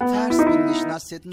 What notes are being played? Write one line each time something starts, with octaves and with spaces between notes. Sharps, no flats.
B3
E4
D#4
E4